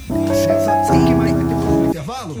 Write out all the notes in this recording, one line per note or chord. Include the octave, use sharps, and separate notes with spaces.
G2 E3 E4
C#5
E5
G#5
E2 C3 E3
C#2 C#3 E3